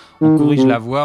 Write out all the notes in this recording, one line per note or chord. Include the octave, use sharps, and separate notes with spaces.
D#3
D3
C3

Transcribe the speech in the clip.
on corrige la voix.